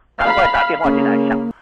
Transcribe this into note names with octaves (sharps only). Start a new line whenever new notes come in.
F5 B5
C#3 A#3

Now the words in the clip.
赶快打电话进来，想